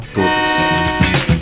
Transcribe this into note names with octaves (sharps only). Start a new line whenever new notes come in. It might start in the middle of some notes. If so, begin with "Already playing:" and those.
D#4 F#4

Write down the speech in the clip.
todos.